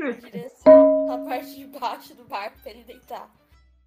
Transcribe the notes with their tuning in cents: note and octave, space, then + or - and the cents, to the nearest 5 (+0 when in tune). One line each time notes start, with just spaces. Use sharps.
C#4 +0 D#5 +0